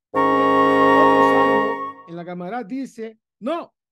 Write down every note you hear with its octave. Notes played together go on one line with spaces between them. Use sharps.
G#2 D#3 C#4 A#5 C#6